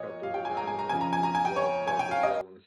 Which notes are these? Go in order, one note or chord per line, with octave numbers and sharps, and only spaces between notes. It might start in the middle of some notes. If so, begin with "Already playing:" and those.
Already playing: A#2 F3 C#5 D#5
F5
G5
G#5
A#5
G#5
A#5
F2 C#3 F3 G#5
A#5
G#5
A#5
G#5
G5
C#5
G#5
G5
F5
D#5